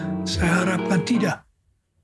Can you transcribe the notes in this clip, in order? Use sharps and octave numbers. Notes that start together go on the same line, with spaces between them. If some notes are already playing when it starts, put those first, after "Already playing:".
Already playing: F#2 D#3 F#3 A3 E4
A2 F#3 A3 D#4 F4
G4
E4 F#4
G#4 A#4
C3 D#3 G3